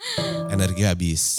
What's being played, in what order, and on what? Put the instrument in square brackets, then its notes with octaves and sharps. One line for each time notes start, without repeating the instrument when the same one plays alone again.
[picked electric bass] E3 [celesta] D5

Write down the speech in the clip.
energi habis.